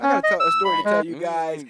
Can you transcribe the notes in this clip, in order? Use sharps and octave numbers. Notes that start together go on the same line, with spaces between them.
C#4
D#5
E6
B5
G#3